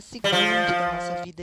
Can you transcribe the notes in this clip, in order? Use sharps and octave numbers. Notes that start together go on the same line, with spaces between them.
G3
F3